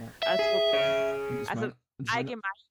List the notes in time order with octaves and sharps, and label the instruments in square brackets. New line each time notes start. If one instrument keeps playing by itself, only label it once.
[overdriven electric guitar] E5
[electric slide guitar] G#4
G#4 C#5